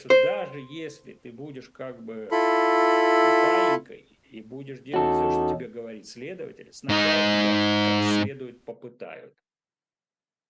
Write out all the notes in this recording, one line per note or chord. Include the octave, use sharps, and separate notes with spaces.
C5
E4 F4 A4 B5
E2 C#4 D#4 F#4 A4
G#2 D#4